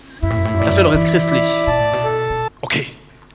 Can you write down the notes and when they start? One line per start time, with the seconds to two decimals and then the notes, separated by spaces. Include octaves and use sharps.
0.22 F#2 E4
0.30 A2
0.37 F#2
0.45 A2
0.54 F#2
0.59 A2 D5
0.69 F#2
0.94 E3 E4
1.31 D5
1.67 B2 A5
1.79 A2
1.93 B2
2.04 A4
2.30 B2